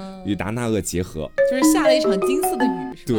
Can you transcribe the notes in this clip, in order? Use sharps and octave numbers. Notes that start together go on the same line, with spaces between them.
C#5
D#4
D#5
G4
F#4
F#5
C4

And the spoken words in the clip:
与达纳厄结合，就是下了一场金色的雨，是吧？